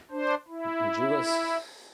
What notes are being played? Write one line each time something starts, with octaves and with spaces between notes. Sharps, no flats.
D4 C5
E4